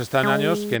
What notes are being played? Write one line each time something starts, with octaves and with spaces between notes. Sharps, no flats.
G#3